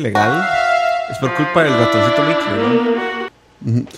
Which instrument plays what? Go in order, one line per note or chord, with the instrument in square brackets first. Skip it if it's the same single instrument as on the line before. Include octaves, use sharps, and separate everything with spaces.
[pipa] F#4 [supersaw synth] E5 F5
[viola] F3
D4 E4
A#3 B3
F#4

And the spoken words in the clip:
legal, es por culpa del ratoncito Mickey, ¿verdad? Bueno,